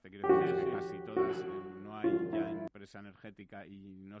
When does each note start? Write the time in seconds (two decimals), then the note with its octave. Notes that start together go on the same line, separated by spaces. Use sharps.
0.24 G4
0.29 F#4
1.16 F#4
2.04 F4
2.33 E4